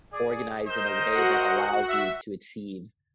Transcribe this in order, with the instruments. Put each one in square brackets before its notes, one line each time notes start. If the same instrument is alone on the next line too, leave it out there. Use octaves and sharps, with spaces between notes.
[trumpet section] G#4 D5
[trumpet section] A#4 C5 D#5 [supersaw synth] G6 E7
[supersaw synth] F#4 F#5
[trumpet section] E5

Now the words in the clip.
organized in a way that allows you to achieve